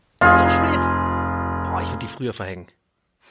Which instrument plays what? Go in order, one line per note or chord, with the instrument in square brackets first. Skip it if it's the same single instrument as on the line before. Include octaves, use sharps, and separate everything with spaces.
[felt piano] F1 [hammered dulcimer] F4 G#4